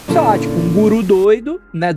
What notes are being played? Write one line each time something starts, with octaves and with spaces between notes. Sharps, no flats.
A#2 D3 C#4 E4 A4 D5